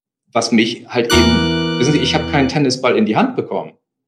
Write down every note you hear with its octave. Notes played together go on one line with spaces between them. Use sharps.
E2 E3 A#4 D6 F#6